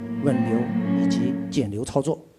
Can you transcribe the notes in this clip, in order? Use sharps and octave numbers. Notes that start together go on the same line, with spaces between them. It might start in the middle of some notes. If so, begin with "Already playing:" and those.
Already playing: A2 F#3 A#3
C4
C#4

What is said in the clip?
稳流以及减流操作。